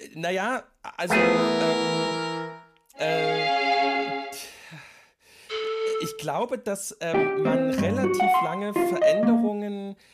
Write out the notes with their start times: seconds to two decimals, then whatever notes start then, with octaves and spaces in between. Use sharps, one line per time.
1.10 E3 A3 B3 G#4 A#4
2.99 C#4 G#4 F5
5.50 A4
7.14 G4
7.45 C4
7.78 G2
8.04 F#4
8.20 F#5
8.34 C6
8.76 F4
9.02 D#5
9.23 A#3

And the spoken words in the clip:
na also ähm, äh, ich glaube, dass ähm, man relativ lange Veränderungen